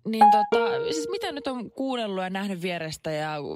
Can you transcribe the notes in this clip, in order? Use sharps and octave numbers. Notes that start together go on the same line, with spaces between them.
G#5
A#4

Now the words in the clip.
Niin tota, siis mitä nyt on kuunnellut ja nähnyt vierestä ja